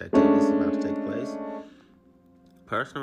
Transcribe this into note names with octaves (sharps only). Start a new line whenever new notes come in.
G#3 A3 C#4 D4